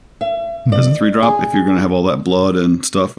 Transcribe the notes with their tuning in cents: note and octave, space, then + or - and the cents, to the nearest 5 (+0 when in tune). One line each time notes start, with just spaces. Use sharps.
E5 +40
D5 +35
G#4 -10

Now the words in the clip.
as a Mhm. three drop if you're going to have all that blood and stuff.